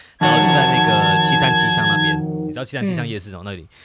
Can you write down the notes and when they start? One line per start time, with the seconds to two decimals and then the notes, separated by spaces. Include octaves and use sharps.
0.21 F2 D#3 F#4 C#5 A5 G#6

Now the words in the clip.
然后住在那个七三七巷那边。嗯你知道七三七巷夜市从那里，